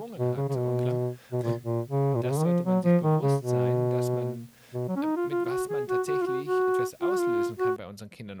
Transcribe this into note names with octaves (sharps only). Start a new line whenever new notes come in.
B2
C#3
C#3
B2
B2
A#2
A#2
C#3
A#2
B2
C#3
D#3
F3
F#3
F3
D#3
C#3
B2
B2
F#3
C#4
D#4
F4
F4
F4
F#4
G#4
F#4
F#4
F4
F#4
F#4
F4
F#4
F4
F#4